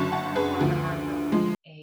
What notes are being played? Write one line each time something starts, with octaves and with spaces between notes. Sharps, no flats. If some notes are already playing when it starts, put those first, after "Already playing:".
Already playing: F#1 F#2 D3 F#3 A5 C#6
F#5 A5
G#4 B4
D2 D3 F3
F3 G#3